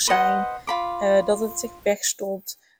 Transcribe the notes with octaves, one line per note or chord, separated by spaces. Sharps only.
B4 C5 D#5 F#5
F4 B5 D6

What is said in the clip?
zijn, uh, dat het zich wegstopt.